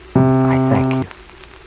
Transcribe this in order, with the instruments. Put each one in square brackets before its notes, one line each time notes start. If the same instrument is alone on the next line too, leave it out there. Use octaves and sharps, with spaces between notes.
[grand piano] C3